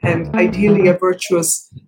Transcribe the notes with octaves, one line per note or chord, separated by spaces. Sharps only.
A2 C3 D#3
D2
A3
D#1 A#1
E3 G3
D3 F#3 G3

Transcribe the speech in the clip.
And ideally, a virtuous